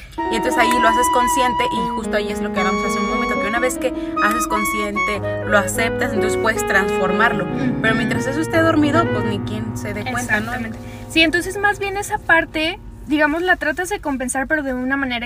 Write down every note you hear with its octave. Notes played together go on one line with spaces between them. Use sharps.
E4 A#5
F#4
E4
D#4
A#5
B5
A#3
G#3
G#3
G#3 C#6
A#3
B3
C#4
E4
D#4
E4
D#4 D#6
B5
C#6
F#3 C#6
G#2
D#5
B4
C#5
G#3
B3 B4
C#4
F#4
A#3 G#4
G#3
F#3
D#3
B2
C#3
B2
A#2 A#4
G#2
B2
A#2 A#4
B4
A#4